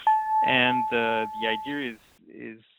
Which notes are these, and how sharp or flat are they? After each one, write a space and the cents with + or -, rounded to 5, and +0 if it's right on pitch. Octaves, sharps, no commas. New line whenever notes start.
A5 -20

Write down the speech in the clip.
And the idea is is